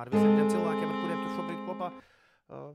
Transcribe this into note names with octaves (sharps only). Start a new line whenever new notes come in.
G#3 C4 A4 D#5